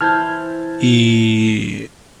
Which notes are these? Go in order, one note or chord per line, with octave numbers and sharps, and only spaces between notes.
E3 E4 C5 A5 F6 G6 G#6